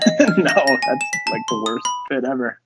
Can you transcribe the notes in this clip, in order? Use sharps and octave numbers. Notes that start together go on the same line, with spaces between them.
D#5
F6
A#6
A#6
G#5
E7
B6
A5
C6
D#6
B5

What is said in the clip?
no, that's like the worst fit ever.